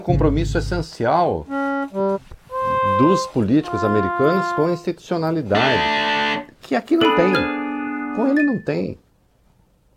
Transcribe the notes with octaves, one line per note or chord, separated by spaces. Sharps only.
G#1 C#3
C#4
G3
C5
F4
A3 D4
B3 D4 G#4 A4 B5
C5 F6 G#6
A6 D#7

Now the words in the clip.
compromisso essencial dos políticos americanos com a institucionalidade, que aqui não tem, com ele não tem.